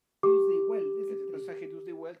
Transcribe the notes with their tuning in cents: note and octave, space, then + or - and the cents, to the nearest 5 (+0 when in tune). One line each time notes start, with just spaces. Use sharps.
G4 +0 D6 +0